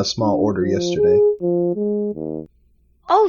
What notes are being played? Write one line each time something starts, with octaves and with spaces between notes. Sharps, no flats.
D4
F3
G#4
F3
G#3
D#2